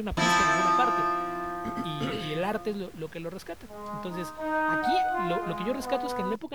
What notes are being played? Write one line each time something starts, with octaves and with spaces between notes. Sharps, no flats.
F3 C4 E4
G#3
D#4
D#4
F#5
F4
G#3
B3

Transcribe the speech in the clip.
una pista en ninguna parte. Y, el arte es lo, lo, que lo rescata. Entonces, aquí lo, lo, que yo rescato es que en la época